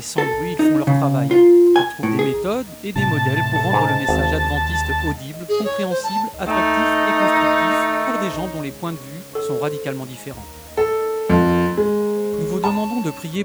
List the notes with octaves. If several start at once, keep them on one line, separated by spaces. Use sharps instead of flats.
A4
D#4
C#3
F4
G#5
A2
G#4
A2 C3 A5
A4
G#2 A#5
G#1 D#2
G#4
C#5
C5
A5
A3 D#4
A4
A4
F2
G#3
A5